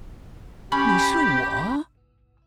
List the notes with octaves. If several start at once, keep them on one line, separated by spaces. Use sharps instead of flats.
C#4 G4 B5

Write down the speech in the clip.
你是我？